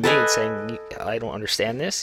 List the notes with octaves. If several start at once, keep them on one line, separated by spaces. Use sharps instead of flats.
A4 B4 D#5 G#5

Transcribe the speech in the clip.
me and saying I don't understand this.